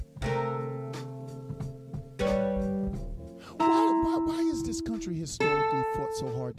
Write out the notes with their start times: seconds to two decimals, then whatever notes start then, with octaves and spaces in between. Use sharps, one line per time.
0.22 C3 A3 A#4
2.19 G3 B4 C#5
3.59 E4 A#5 C6
5.40 A4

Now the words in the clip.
Why, why, why is this country historically fought so hard